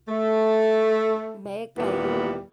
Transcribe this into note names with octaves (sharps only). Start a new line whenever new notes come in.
A3
D#2 A#2 E3 G3 B3